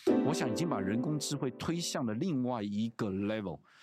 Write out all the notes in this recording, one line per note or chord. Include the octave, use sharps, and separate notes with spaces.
A3 B3 C4 D4 E4 G4